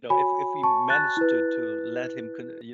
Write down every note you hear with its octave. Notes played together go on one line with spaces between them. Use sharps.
F#4 C#5 G#5 B5
A5 C#6
F#6 A6
E4 B4